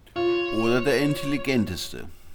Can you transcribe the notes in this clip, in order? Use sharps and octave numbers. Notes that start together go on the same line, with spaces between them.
F4 C#5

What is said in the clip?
Oder der intelligenteste.